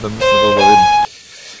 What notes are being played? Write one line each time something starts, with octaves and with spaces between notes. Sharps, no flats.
C5
G#5